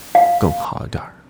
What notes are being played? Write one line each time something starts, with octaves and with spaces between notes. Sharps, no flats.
F5